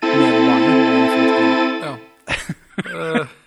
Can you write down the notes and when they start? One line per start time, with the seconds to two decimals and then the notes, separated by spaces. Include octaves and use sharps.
0.02 C4 E4 A4 A6 D#7